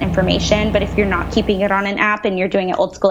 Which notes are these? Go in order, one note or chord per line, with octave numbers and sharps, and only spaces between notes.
B1 F2 E3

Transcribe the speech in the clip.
information. But if you're not keeping it on an app and you're doing it old school